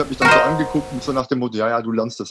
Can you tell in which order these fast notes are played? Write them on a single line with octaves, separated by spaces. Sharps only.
F#4 A#4 C5 D#5